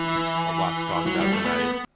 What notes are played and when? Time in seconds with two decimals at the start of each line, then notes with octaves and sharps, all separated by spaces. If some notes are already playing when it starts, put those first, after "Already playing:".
Already playing: E3
1.06 F#3
1.20 G3
1.32 A3
1.46 B3